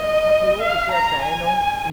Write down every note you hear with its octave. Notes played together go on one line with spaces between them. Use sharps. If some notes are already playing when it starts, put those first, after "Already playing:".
Already playing: D#5
F5
A#5
G#5